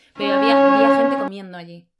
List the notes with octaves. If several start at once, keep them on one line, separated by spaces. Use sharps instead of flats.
C#4 C#5